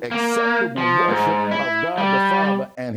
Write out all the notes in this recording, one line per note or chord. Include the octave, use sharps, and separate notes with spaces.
A#3
F3
G#2
E4
G3